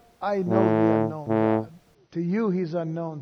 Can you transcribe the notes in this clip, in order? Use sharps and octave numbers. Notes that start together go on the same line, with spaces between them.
A2
A2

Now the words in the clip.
I know the unknown God. To you, He's unknown.